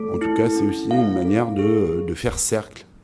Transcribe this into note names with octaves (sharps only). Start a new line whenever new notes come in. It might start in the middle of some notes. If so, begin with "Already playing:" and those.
Already playing: A3 A4
E4
C#4
A3 F5
A4
G#4